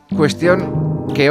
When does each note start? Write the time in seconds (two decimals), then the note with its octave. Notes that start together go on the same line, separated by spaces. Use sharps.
0.12 G1 G3
0.42 F2 C3 D#3 G#3
0.74 G1 D#3
1.07 C3 D#3 G#3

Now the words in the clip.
cuestión que